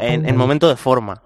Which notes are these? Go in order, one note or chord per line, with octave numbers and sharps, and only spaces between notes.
D#3
A#2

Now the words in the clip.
En, en momento de forma.